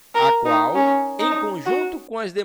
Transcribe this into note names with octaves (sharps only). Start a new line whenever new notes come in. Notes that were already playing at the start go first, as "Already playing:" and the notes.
A#4
D#4
C#4
D#4
F#4